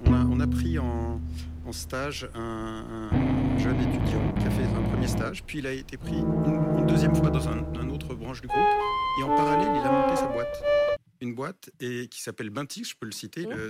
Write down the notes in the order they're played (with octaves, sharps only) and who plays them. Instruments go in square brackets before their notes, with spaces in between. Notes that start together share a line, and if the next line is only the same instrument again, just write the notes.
[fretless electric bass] D#2 B2 B3
[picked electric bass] F#1 B2 D3 C4
G#1 D2
A#1 G#2
[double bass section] D2 D#3 E3
[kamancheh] G#4 G#5
C6
D4 A4
C4 C#4
D5
D5